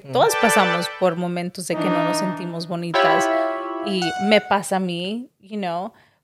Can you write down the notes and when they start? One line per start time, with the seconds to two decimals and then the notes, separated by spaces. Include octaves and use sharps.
0.24 A4 B4 D5 G5 A5
1.72 E3 D4 D#4
2.94 E4 F4 G4 C#5 E5 B5
4.02 F#5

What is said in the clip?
todas pasamos por momentos de que no nos sentimos bonitas y me pasa a mí, you know,